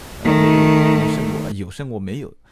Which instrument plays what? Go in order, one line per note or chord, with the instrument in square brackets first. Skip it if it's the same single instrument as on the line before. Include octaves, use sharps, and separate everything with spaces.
[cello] D#3 A3